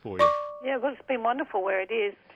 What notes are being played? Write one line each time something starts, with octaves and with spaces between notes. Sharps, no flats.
D5 C#6 D6